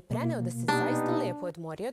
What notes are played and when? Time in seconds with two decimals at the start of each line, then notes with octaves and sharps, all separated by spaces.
0.11 B2 A#3
0.68 B3 D4 D#4 G4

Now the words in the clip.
preneo da se zaista lepo odmorio